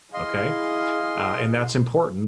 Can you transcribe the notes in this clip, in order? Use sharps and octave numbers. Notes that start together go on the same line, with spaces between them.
E4 G#4 D#5 F5 C6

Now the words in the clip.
Okay. Uh, and that's important.